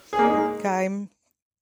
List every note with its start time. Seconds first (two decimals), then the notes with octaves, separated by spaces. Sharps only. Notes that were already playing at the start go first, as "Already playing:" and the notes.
0.13 G#4
0.19 A#3
0.25 D#4
0.31 G#3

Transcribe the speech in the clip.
kai